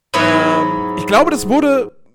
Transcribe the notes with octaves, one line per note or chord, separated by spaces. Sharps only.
G#2 F#3 B3 E4 C#5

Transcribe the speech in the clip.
Ähm, ich glaube, das wurde,